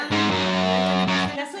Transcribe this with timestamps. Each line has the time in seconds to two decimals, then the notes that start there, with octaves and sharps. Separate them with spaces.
0.12 G#2
0.31 F#2
1.07 F#2